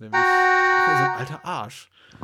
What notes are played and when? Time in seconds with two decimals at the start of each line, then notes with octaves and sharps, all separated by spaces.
0.13 F#4 F#5 G5 A#5